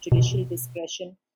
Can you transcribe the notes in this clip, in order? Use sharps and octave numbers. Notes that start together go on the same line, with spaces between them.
B2